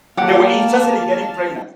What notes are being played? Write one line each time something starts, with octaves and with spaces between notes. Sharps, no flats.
A#3 G4 F5 F#5 A5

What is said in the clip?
They were interested in getting pregnant.